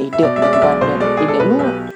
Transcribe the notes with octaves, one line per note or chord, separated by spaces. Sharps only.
E5
B2 D5
E5
G#3 D5
E5
B1 D5
B2 C5
G#3 D5
G#3 G#4
A4
B2 B4
B1